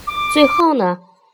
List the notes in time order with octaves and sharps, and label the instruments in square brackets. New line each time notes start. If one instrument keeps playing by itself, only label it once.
[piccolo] D6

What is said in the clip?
最后呢，